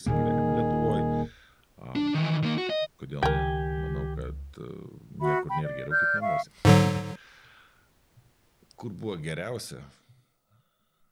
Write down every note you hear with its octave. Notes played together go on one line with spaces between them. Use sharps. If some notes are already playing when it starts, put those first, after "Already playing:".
D#1 A#2 D#3 A#3 G#4
D4
D#3 E3
D#3 A#3
F#4
D#5
C#2 D#3 G4 A#4 G5 G#5
F#4 E5 B5
G5 B5
D5
D5 F6 G6
E5 F5 C#6
G#2 D3 F#3